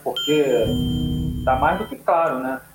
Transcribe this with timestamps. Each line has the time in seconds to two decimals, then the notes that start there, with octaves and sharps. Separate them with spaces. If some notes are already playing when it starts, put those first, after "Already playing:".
0.16 F6 G7
0.45 D#3
0.63 D1 B1 B3
1.70 B5